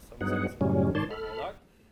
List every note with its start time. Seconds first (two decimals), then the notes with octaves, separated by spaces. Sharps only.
0.21 G2 F#3 B3 D#4 G#4 F#5
0.61 F#2 A2 C#3 F#3 G3 C#4
0.95 G#2 D#3 C#5 D5 A5 C6
1.11 A4 B5 F6